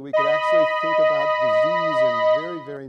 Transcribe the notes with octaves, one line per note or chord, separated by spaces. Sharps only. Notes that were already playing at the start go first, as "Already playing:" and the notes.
D#5 B5